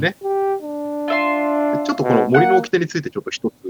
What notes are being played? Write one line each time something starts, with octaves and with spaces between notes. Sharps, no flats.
G4
D4
F4 E5 C6
B2
A#3 F#5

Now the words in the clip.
ねでちょっとこの森の掟についてちょっと一つ